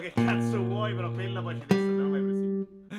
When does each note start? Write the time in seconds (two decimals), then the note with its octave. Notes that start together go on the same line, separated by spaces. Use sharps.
0.17 A#2
1.71 G3